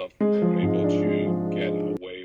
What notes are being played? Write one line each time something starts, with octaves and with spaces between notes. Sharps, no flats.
G#3
F3
G#2
D4
G#3
F3